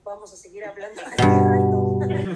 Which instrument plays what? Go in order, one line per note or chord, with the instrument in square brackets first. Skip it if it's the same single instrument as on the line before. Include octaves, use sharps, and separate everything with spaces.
[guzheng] G2 B2